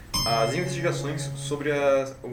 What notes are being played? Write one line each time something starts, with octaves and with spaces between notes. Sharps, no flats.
C#3 C6